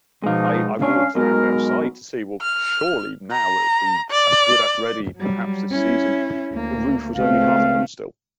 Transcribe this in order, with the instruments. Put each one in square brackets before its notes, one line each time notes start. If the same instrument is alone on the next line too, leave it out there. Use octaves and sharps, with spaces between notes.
[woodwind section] B2 F3 D#4 [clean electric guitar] G#3 F5
[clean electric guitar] C#2 D4 C#5 [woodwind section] C#4 F5
[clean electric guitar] B1 B2 [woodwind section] G#3 A#4
[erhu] F6
A#5
D5
[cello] F#3 G3
C#4 E4
D2 A#3
[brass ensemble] C#2 C4 F5 [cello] A3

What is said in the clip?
I, I walked around outside to see, well, surely now it'll be as good as ready, perhaps this season. The roof was only half done still.